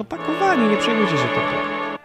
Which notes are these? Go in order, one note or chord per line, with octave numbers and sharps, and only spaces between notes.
E3 G#3 D4 A4 C#5